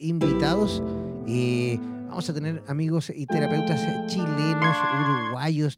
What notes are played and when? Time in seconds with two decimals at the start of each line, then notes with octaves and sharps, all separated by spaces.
0.21 B1 E4 G4 B4
0.65 F1
1.10 A2 B3
2.40 G#2
3.30 F3 G#3 A3 G5
4.19 D4
4.62 F5 C6 C#6 G#6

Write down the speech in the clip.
invitados. Eh, vamos a tener amigos y terapeutas chilenos, uruguayos